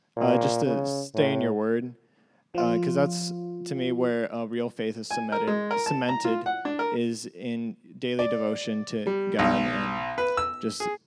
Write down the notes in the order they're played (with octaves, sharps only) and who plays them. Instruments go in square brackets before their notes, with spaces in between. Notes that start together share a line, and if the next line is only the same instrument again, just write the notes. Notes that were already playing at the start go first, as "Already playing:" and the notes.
[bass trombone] A#2
C#3
A2
[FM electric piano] F3 F4
[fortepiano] G#5
A#4
G#3
A#4
A5
A#5
F4
F#5
D4
A#4
D5
G3
B1
B4
E6
G#4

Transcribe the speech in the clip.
uh, just to stay in your word, because uh, that's to me where real faith is cemented, cemented is in daily devotion to God and just